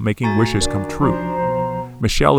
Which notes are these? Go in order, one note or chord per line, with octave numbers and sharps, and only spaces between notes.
A2 A3 F#4 G#5 A#5 A6
D#3 D4 A#4
C2 F3 D4 D#4 C5 A#5
B2